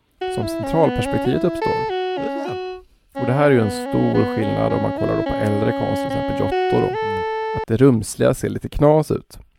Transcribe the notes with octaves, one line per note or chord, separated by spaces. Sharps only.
F#4
E4
C#4
B3
C#4
F#4
E4
A4
F#4
C#4
F#4
C#4
B3
C#4
B3
C#4
C#4
E4
C#4
C#4
F#4
A4